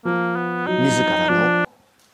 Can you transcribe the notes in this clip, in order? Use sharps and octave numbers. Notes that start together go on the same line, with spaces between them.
F3 A#3
B3
F#3 D#4
F3 D4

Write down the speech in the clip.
自らの